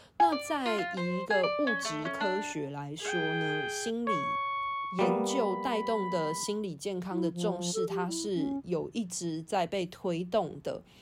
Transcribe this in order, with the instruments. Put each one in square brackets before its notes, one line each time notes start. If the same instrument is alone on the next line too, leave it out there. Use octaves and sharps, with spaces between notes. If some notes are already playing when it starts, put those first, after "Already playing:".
[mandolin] G#5
D5
F4
F4
C5
G#4
D5
C#4
A3
C#4
D4
[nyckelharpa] G#4 G5
[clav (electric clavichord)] C#5 [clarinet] C#6
[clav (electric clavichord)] G3 A#3 B3
[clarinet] B5
[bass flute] E4
F3
A4
G4
E4
C#4